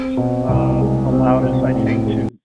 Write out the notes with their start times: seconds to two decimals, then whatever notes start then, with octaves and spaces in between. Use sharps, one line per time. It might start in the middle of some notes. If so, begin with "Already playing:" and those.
Already playing: C4
0.17 B2
0.49 C2
0.81 G#3
1.12 C4
1.43 B2
1.75 A2
2.07 G#3